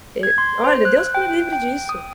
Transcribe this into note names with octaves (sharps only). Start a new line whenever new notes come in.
G#6
C6
C5
F#6
G5
G5
D#6